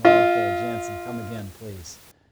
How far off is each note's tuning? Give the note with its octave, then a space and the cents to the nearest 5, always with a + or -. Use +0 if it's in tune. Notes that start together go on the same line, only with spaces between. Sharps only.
F4 +0 D#5 +45